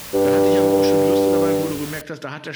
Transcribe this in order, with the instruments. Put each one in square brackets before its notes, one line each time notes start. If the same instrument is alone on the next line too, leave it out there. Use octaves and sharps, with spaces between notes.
[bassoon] G2